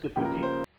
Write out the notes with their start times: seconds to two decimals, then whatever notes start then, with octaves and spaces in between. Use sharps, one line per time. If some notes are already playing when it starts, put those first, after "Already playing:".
0.16 C#2 C#3 F3 A#3 G4
0.25 A#4
0.43 C5